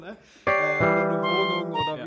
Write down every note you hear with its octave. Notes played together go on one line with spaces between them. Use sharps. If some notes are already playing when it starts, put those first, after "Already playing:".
G4 C#5 D5 C7
E3 G3
C6
A#5